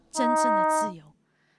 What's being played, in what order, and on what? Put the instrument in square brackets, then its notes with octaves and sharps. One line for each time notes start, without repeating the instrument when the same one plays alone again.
[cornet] D#4